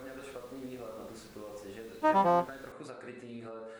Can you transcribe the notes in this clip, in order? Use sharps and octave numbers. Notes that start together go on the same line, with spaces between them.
D#4
G3
F3